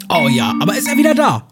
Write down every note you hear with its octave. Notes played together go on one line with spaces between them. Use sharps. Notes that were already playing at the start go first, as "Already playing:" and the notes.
Already playing: G3
A#3
D4
A#3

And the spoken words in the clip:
oh ja, aber ist er wieder da?